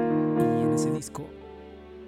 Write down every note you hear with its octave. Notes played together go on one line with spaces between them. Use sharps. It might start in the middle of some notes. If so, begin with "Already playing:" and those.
Already playing: D#3 A#3 F4
D#3
A#3 F4
D#3